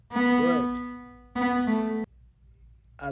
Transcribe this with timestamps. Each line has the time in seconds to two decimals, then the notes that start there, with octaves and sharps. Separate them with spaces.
0.13 B3
1.36 B3
1.67 A3